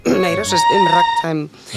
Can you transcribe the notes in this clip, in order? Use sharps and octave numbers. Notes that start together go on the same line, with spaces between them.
C#5
A#5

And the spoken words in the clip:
meira sérst um ragtime